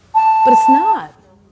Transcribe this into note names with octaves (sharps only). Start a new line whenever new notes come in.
A5